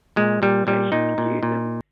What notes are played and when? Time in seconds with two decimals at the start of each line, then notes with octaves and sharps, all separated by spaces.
0.16 A#2 G#3
0.42 A#2 G3
0.67 A#2 G3
0.92 A#2 D#4
1.18 A#2
1.43 A#2